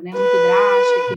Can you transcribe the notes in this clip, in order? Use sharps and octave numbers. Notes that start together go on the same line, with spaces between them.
B4